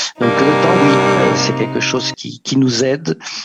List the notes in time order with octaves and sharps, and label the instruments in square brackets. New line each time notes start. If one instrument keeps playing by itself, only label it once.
[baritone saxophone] G2 [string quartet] C3 D#4 [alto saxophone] G3 [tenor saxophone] A#3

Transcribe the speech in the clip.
Donc le temps, oui, euh, c'est quelque chose qui, qui nous aide.